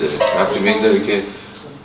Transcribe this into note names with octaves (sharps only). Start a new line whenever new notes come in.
C5 C#5 D#5 E5 A#5 B5
A3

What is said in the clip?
داره؟ ربطی به این داره که